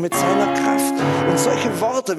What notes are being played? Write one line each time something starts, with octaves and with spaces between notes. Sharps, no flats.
C#2 C#4 F4 C#6
G#5
G#1 C#2 D3 D#4 A4 B4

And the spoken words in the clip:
mit seiner Kraft. Und solche Worte,